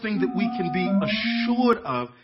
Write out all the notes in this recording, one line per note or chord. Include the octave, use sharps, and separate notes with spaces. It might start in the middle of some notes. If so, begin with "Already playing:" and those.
C4
B3
A#3
B3
G3
G#3
A3
A#3